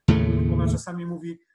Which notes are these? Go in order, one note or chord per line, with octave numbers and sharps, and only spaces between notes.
D#2 A2 C#3 A3